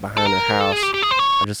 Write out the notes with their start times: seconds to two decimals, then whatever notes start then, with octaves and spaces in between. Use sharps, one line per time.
0.17 A4
0.26 A#4
0.60 A4
0.72 G#4
0.83 G4
0.94 G4
1.02 G#4
1.11 C5
1.19 C#5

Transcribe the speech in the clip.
behind our house. I just